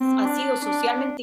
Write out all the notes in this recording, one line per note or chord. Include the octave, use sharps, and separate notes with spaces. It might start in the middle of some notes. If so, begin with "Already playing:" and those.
Already playing: C4
D4
D4